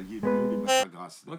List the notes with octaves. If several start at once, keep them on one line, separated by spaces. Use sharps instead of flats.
G#3 B3 B4
C4